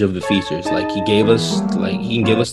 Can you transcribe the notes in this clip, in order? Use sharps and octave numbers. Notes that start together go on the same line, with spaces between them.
A4 C#5 A5
D#4 G#4 D#5 A5
E3 B3 G#4 B4
F#3 G3 A3 A#3
G#2 F3 B3 F4 C#5 E7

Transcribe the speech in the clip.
of the features. Like he gave us like he can give us